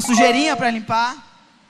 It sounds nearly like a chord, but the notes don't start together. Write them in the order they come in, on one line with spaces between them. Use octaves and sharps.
G#5 B5 C#6 F5 A#4